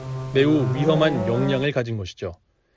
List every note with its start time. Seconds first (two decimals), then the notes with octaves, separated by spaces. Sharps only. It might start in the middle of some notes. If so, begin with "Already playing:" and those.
Already playing: C3
0.34 B2
0.45 B2
0.54 C3
0.74 D#3
0.86 F#3
0.94 E3
1.15 F#3
1.35 G3